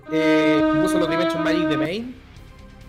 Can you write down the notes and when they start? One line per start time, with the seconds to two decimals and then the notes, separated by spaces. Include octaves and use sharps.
0.10 D#4
1.08 E4
1.41 D#4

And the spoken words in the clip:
eh, puso los Dimension Magic de main.